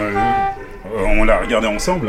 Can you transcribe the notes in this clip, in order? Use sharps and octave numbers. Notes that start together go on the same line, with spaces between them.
G4